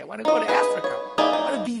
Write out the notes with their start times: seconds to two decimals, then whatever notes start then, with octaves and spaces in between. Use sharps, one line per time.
0.25 D#4 D#5
0.48 G#4 B4
0.84 C#5
1.18 A#3 D#4 E4 G#4 D5
1.33 D#4